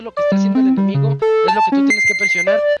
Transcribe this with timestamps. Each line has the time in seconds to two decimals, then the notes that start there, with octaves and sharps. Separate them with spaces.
0.17 D5
0.32 G3
0.55 C4
0.77 G3
0.94 C#3
1.22 A4
1.48 A5
1.72 C#4
1.90 C7
2.47 D5